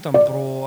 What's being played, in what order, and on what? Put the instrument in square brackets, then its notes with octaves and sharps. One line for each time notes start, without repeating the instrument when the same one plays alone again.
[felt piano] D5